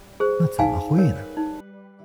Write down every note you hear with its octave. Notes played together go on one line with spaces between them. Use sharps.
G#4 C5
D#4 F5 G#5
A#4 C#5
D#4